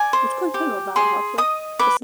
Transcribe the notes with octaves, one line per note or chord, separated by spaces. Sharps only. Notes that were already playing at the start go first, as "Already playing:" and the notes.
Already playing: D5 G#5
C5
G4
G#4 C6
D#5 D#6
B4 D6